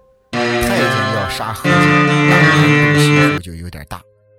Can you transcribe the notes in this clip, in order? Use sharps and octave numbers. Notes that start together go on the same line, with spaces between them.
A#2
C3
D3 F3
D3
F3
D#3
D3
D3
C3